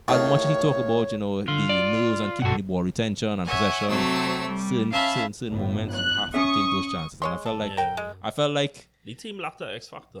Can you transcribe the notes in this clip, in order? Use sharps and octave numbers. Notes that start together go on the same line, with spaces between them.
D#2 A2 D#3 C#5
D3 F4
D5
B1 G2 F#4 A4 F#5
C#5 E5 F#5 G#5
C3 F#3 A3 C4 C#5 E6
G3
C#4 E5 F5 A5 B5
G1 A2
F#6
C#4 E5 C#6 D#6
G#3 C#5 C6
A4
A#4 G5
G#3